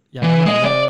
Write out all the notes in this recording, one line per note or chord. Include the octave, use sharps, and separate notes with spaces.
E3
G#3 D#5
D5